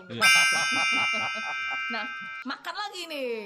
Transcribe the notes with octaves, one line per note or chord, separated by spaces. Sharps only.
E6 G6 C7 D7 D#7 F7